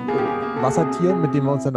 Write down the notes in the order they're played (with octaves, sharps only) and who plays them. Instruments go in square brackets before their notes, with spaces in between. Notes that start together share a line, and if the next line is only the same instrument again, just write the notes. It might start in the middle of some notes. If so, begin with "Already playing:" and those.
Already playing: [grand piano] B3
[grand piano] A#3 [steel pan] G#4
[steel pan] G4
[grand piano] A#3 [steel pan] G#4
[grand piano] A#3
[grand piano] F#4 [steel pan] A4
[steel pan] G#4
[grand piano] C3 [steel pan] G#4
[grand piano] C3
[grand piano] C3 [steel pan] G#4
[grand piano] C3
E4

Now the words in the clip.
äh, Wassertieren, mit denen wir uns dann